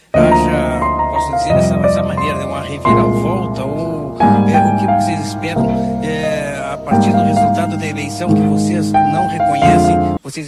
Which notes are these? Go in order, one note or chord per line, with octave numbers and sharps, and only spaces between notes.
D2 D3 F3 A#3 D#5
A#5
C6
A#5
A#5
F5
F2 C3 G3 D#5
D5
C6
C2 A#2 G#3 C6
G#2 G3 A#3 G#5
G5
F5
C2 C3 G3 A#3
D#5
G#2 G3 A#3 G5
F5
F5
G#2 D#3 G#3
G5
G5
F5
F2 D3 F3 G#3 F5
F5